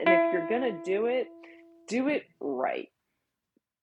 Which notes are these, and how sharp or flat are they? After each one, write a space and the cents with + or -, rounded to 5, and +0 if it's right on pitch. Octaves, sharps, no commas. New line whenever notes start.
E4 +25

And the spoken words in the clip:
And if you're gonna do it, do it right.